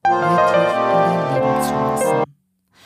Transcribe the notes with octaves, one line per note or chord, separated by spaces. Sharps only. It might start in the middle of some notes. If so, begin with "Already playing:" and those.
A2 F3 A#3 F4 C5 G5
F5
D#5
D5
A#2 A3 C4 G4
D2 D3 A3 C4 C5
D#3 G3 A#3 C5